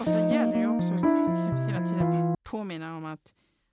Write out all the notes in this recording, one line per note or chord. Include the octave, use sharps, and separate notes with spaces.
F3 D#4
A#3
A#3
F3
D4 E4
F3
C3
F3
E3 F4